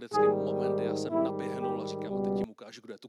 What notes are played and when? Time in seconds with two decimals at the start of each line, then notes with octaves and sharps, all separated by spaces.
0.13 G#2 D#3 G3 G#4
0.62 G4
1.11 G#2 D#3 G3 E4
1.60 G4
2.08 C#2 B2 G3